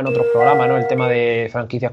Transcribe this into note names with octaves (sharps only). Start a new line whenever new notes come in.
A#4 E7
F5 F#5 B6
C#7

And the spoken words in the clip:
en otros programas, ¿no? El tema de franquicias